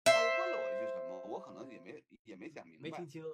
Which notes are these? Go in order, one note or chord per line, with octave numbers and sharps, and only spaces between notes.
C5 E5